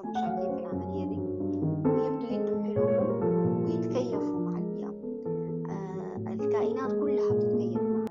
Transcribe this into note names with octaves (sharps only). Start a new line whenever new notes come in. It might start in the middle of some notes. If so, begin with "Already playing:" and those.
A3 G#5
F#5
F#3 F5
C#5
C#4 C5
F#2
G2
F#3
G2
D#3
C4 A4
C4
G#3
G#3
A#2 C#5
C#5
G3 C5
A#4
F3 A4
A#2
E4
F#3
D4 A#4
F3
G#3
C#4
B3 A4
E3 A4
B3 A4
G3
F#3
A2
C#4 G#4
A#3 A4
G#3 G#4
G#3
A#2
A#3
A3 A4